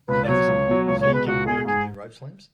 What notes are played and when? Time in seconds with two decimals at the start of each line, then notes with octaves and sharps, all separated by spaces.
0.08 C#2 B4
0.24 D5
0.28 B2 F#3 C#5
0.47 C#2
0.67 B2 F#3
0.86 C#2 C#5
0.99 C#5
1.06 B2 G#3
1.13 B4
1.25 C#2 F#4
1.45 B2 G#3 G#4
1.65 G#2 G#4